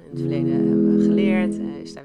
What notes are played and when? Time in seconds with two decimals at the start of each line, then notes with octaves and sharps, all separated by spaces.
0.12 E2 C#3
0.52 G#3